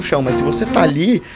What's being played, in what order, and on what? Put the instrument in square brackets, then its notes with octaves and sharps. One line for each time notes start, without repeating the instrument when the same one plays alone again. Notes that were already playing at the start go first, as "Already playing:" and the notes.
Already playing: [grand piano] C2 A#2 F3
[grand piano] F1 D#2 D#3 A#3 [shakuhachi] F4
[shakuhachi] C4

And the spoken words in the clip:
chão. Mas se você tá ali,